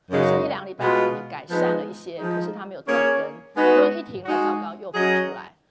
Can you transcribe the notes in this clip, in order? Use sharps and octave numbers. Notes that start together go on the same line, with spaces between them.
F#2 C#3 G#3 D#4 F#4
B2 G#3 B3 F4 B4
F3 G#3 B3 D#4
F3 G#3 D#4
A#3 C#4 G#4 C#5
G#3 B3 D#4 F#4 B4
G#3 D#4 F#4
F#3 C#4 G#4 D#5